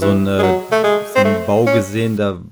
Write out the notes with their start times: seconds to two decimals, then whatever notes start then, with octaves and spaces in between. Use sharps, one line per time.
0.01 E3
0.38 G#3
0.43 F#3
0.72 A3
0.84 G#3
1.15 C4
1.25 A3
1.66 C#4